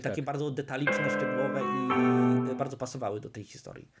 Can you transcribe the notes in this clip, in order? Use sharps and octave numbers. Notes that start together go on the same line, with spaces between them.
D3 G#3 F#4 B4 C5
F#4
B2 A3 B3 G4 A4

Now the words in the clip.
Takie tak. bardzo detaliczne, szczegółowe i y, bardzo pasowały do tej historii.